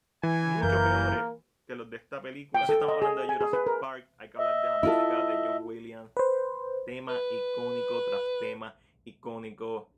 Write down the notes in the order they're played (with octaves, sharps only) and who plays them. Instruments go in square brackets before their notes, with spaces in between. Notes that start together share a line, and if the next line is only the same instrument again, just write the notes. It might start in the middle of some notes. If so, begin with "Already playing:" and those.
[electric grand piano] E3 [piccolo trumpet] G#5
[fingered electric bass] F#1 F#2 [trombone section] A#3 A#4 [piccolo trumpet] G6
[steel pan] G5
A4
D#5
G#4
G#5
G#4
B4
A#4
[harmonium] D#5 E5
[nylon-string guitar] E4 F4 A4
[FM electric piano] B4 C5
[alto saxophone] B4